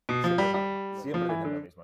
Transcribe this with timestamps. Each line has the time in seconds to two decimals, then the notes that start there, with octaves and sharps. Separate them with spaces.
0.09 B2
0.24 F3
0.38 G3
0.54 G3
1.14 F3
1.29 E3
1.44 D3